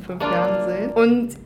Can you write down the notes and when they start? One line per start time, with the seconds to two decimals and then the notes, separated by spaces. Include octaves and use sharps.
0.20 A#3 D4 F4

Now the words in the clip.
fünf Jahren seht. Und